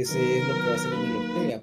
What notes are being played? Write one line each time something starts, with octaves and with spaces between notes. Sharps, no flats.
D#3 F#3 B3 A#4
D#3 F#3 B3
F#3 A#3 D#4 B4
F#3 A#3 D#4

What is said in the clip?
ese es lo que va a hacer Daniel Ortega,